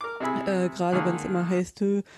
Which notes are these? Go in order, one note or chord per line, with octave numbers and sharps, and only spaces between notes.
A#4 D6
C3 E4 G#4 B5
D3 D#3 G#3 A#3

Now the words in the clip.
Äh, Gerade wenn es immer heißt,